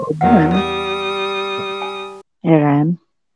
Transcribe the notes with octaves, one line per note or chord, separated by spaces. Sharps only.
E2 D#3 F#3 F#5
G3 D#6
G#5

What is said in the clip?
hubungan, ya kan?